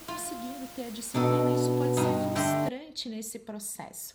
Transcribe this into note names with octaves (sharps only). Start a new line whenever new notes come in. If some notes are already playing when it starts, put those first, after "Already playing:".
F4
B2 D4 D#4 A4
G2 D#4
D3 A3 G5